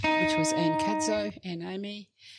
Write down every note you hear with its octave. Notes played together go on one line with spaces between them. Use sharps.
D#4